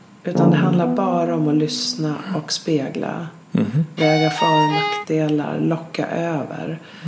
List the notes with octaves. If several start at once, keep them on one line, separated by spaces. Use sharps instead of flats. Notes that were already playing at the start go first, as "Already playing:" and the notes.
D3 F3 F#3 G#3 A#3 C#4
B3
F#5
A#5
G#4